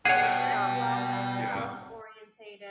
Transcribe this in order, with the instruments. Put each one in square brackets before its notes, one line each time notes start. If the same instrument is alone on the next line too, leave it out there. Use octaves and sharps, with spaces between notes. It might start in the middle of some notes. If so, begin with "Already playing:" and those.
[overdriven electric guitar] B2 [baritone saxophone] G3 [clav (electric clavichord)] G#4 C#5 [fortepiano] F#5